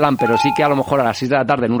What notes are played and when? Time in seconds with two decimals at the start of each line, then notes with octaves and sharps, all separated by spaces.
0.19 G#5
0.26 F6
0.33 A5
0.40 G#5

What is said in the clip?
LAN, pero sí que a lo mejor a las 6 de la tarde en un